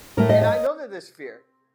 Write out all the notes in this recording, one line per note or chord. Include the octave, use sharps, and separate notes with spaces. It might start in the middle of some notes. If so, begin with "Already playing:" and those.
A2 A3 A#4
D#5
D#5